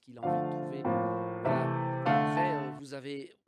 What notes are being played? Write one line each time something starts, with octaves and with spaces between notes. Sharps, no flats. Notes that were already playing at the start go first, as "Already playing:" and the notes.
D3 F3 A3 F5
A2 F3 A#3
C3 E3 A3 E5
D3 A3 F5
A5